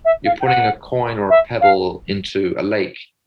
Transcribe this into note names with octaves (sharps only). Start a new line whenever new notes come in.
E5
F5
G5
F#5
E5
F5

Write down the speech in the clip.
you're putting a coin or a pebble into a lake,